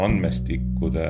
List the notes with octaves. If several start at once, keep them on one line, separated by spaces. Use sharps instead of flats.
B1 F#3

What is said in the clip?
andmestikkude